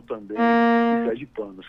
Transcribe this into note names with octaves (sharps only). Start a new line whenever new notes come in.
A#3